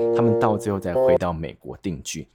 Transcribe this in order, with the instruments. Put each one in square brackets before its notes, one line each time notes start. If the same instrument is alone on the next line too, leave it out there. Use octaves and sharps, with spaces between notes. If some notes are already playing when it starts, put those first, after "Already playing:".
Already playing: [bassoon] A#2
C3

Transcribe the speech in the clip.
他们到最后再回到美国定居。